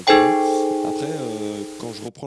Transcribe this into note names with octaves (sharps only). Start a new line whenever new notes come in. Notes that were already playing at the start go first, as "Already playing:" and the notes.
D#4 G#4 A4 C5 G5 G#5